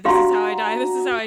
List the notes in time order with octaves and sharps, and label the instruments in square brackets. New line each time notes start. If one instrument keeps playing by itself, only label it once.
[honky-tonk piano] D4 F#4 A#5 [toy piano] G4 F5 C6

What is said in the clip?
this is how I die, this is how I